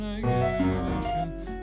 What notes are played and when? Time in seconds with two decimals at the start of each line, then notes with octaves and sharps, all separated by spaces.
0.23 B2
0.41 E5
0.59 F#2
0.71 C2
0.88 D#2
1.05 F5